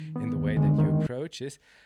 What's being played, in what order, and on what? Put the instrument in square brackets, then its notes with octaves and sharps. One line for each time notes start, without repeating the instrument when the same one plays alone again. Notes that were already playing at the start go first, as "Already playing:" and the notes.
Already playing: [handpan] D#3
[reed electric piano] B3
D#2
[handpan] D3 [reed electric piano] G#3
[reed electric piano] D#3